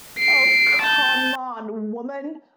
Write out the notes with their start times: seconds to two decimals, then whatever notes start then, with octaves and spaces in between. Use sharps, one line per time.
0.19 C7 D7
0.82 A5 G6